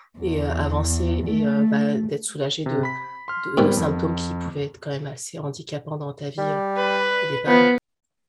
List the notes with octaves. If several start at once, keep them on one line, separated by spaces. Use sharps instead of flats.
E2
A3
C3
B5 B6
C6 F6
G#2 C3 D#3 G3 B3
F2
G3
B4
F3 B3